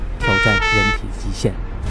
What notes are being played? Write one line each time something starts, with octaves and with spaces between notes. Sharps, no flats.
A#4
A4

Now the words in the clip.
挑战人体极限？